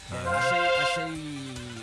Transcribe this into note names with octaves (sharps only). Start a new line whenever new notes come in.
C5 F5